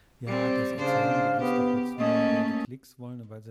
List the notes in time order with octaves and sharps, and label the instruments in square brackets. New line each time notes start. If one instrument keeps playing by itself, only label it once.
[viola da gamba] G3 C4
[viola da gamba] C#3 D4 C5 [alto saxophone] F5
[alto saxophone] B3 [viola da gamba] G4
[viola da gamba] A3 A#3 C#4 [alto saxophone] D#5